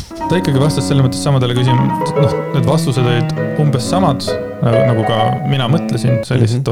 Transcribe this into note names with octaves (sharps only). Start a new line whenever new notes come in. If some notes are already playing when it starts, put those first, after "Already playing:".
E4
F#2 D#4
C#4
D#4
C#4
D#4
D#3 B4
A4 C#5
B4
E3
D#3
A2 B4 D#5
F#2
G#2 B4 D#5
C#5 E5
B4 D#5
D#5 F#5
D#5 F#5
A2
C#5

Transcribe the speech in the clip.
ta ikkagi vastas selles mõttes samadele küsimusele, noh, need vastused olid umbes samad nagu, nagu ka mina mõtlesin, sa lihtsalt mm -hmm.